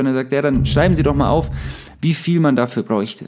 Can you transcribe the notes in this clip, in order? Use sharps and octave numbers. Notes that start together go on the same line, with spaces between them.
F1 C#2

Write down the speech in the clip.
Und er sagt, ja, dann schreiben Sie doch mal auf, wie viel man dafür bräuchte.